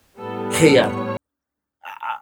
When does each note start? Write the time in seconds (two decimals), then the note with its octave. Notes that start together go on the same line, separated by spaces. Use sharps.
0.18 A2 G3 B3 A4
0.48 A4
0.79 C#5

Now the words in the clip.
Hey Arnold.